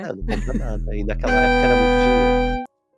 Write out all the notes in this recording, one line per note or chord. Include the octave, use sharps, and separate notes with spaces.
E1
B3 G5